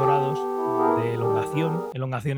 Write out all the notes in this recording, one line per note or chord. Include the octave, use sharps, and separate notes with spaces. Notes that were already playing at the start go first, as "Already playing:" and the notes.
Already playing: G4 A4
B3
B3
E4
B3 G#4 A#4
G3
D#3 G4 A4
G3
B4
B3 G#4 A#4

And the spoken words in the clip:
grados de elongación. Elongación